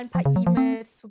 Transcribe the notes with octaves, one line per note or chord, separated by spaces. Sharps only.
F3
C#3
F#3
F3
C4